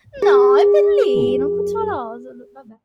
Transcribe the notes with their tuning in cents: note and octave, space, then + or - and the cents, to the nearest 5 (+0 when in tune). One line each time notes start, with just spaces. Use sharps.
G#4 -35